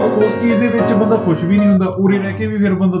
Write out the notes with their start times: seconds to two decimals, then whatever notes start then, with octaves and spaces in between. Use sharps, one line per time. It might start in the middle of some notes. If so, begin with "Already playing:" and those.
Already playing: A#2 G#3 C#4 F#4 C5
0.21 A#4
0.50 C#5
0.78 A#2 G#3 C#4 F#4 D#5
1.58 D#5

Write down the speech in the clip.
ਉਸ ਚੀਜ਼ ਦੇ ਵਿੱਚ ਬੰਦਾ ਖੁਸ਼ ਵੀ ਨਹੀਂ ਹੁੰਦਾ ਉਰੇ ਰਹਿ ਕੇ ਵੀ ਫਿਰ ਬੰਦਾ